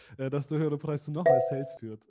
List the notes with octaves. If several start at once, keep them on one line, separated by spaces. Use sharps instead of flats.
B4 C5 E5 F#5